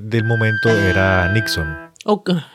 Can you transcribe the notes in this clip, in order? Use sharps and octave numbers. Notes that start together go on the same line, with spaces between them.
G6
E3 E4